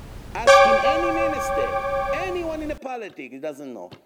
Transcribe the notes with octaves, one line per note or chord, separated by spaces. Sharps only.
C#5 G5 D6